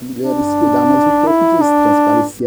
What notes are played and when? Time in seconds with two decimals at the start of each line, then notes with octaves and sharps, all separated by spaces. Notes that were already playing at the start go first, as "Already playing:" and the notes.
0.24 D4
1.27 E4
1.61 D4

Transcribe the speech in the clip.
mulheres cuidar mais um pouco disso, transparecer